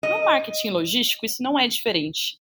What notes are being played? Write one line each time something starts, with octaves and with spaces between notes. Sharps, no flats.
D#5